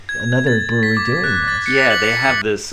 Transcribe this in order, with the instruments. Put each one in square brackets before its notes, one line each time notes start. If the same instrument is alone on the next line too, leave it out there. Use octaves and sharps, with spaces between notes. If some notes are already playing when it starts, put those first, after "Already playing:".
[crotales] G#6
G#6
A6
B6
D6
F#6
A6
C#7
B6
F#7
C#7
C#7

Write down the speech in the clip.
another brewery doing this. Yeah, they have this.